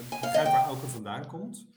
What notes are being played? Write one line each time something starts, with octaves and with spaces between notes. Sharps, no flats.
G#5
F5
D#5
G5